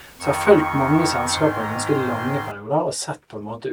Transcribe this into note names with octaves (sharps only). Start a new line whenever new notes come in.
F2 D#3 C#6
G#2 D#3 C6
A#5
C6